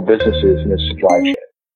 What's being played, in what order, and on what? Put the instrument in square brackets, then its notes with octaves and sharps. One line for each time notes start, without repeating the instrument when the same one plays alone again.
[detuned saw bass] D#2 [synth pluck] C5
[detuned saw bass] C#4 [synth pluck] C7